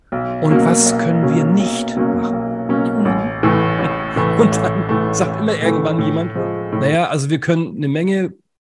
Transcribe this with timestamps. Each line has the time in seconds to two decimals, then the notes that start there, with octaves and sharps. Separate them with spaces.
0.12 B1
0.50 B2 F#3 A#3 C#4
0.86 B1
1.22 B2 F#3 A#3 C#4
1.60 B1
1.96 B2 F#3 A#3 C#4
2.33 B1
2.69 B2 F#3 A#3 C#4
3.05 A1
3.43 A2 E3 A3
3.79 A1
4.16 A2 E3 A3
4.52 A1
4.89 A2 E3 A3
5.26 A1
5.62 A2 E3 A3
5.98 A2
6.35 F3 G#3
6.72 A2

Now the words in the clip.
Und was können wir nicht machen? Mhm. Und dann sagt immer irgendwann jemand, naja, also wir können eine Menge